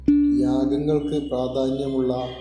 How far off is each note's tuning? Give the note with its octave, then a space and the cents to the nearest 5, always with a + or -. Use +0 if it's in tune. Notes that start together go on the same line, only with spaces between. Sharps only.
D4 -20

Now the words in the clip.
യാഗങ്ങൾക്ക് പ്രാധാന്യമുള്ള